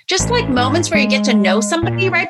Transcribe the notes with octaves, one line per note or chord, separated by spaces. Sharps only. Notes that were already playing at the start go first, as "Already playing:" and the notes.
A1
G#2
G#3
A#2